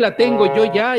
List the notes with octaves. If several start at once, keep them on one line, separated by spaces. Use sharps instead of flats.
C#3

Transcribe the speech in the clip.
la tengo yo ya